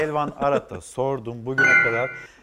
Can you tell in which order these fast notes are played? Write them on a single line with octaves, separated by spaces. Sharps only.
F#6 F6 C7 D7 B6